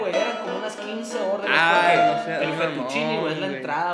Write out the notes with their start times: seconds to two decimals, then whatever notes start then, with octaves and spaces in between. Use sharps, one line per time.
0.12 G#3 B3 D4 E5
0.44 E3 B3 D4
0.78 G#3 C4
1.10 E3 A3 D4
1.43 E3 G#3 D4
1.75 G#3 D4 E5
1.85 F5
1.96 F5
2.07 E3 A3
2.39 G#3 D4